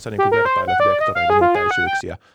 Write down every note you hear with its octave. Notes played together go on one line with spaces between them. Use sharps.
G4
A#4
C5
F#5
D5
D#5
F5
G#4
F4
G#4
F#5
G5